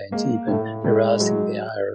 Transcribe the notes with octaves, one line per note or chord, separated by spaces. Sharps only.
G#3 A#3
A2 A3
A2 G#3
F#3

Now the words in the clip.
and even arousing the ire